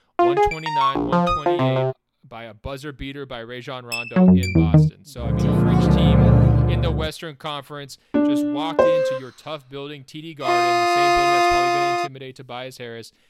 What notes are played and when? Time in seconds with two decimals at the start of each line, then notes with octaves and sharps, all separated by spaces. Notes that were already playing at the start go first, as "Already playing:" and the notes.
0.19 F4
0.37 G#4
0.51 D7
0.66 A#5
0.81 C#6
0.95 A#1
1.12 F3
1.27 D#6
1.46 F3
1.59 C3
1.76 C3
3.92 E7
4.16 F#3
4.28 F#2
4.43 D7
4.55 E2
4.74 D#3
5.19 C#2 A#2 D3 F3
8.14 D4
8.79 C5
10.44 F4 D#6